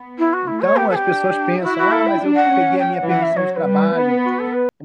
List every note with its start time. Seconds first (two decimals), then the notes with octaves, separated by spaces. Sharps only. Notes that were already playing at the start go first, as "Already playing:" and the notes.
Already playing: B3
0.18 E4
0.33 F#4
0.47 A3 E4
0.61 C#5
0.76 B3 G4
0.90 A4
0.95 G4
1.05 D4
1.63 E4 F#4
1.77 F#4
1.92 A4
2.07 G5
2.21 D4
2.35 F#5
2.51 C#4
2.79 G5
2.93 F#5
3.07 E3 F#5
3.22 E5
3.36 F#3 C#5
3.52 C#5
3.56 B4
3.66 G3
3.94 B3
4.24 F#4
4.39 A4
4.52 B4